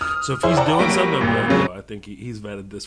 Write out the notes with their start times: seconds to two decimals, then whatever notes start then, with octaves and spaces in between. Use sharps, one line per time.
0.01 D#6 F6
0.43 E4 G#4 C5 C#5
0.57 D5 F#5 G5 A5 A#5
0.79 F#3 G3 A#3 D7
1.21 G#1 A#2
1.48 F2 C#3 F#3 G#3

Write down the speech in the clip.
So if he's doing something, I'd be like, "Yo, I think he, he's vetted this